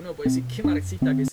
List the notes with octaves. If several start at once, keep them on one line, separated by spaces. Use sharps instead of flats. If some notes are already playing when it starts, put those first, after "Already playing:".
B2 C4
F#2 D4
D3 C4